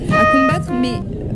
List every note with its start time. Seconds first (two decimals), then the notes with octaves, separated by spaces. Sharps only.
0.11 D#5
0.68 F4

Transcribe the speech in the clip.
à combattre, mais